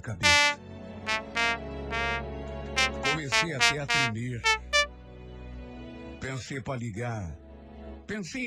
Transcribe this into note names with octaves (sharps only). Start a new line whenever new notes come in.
D4
A3
A#3
A#3
C4
C4
A3
A#3
A#3
A4
D5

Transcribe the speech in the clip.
cabeça. Comecei até a tremer. Pensei para ligar. Pensei